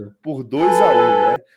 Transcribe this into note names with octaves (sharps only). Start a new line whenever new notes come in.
A4 B4 G#5